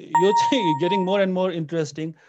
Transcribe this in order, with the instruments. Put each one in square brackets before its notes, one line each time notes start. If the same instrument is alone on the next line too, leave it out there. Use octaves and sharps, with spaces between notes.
[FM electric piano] A#5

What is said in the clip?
यो चाहिँ getting more and more interesting